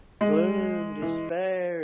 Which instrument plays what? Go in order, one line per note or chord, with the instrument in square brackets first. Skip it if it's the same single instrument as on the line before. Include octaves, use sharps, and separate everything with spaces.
[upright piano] G#3
E3